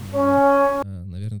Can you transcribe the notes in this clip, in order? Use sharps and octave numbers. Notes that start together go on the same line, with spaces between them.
C#4